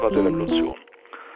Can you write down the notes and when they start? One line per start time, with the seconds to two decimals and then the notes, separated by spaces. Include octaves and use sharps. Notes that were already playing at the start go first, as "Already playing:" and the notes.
Already playing: C5
0.11 G3 D4
0.29 E3
0.48 B3 E4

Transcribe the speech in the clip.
war die Revolution.